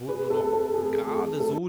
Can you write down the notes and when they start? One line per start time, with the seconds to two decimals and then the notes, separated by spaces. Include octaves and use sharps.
0.08 G#4 B4
0.30 A4
0.53 A4
0.74 G#4
1.07 G#4
1.40 A4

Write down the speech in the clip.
wurden nur noch gerade so